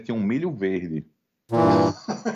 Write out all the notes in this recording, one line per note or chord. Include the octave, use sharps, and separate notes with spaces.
G2 A#2 E3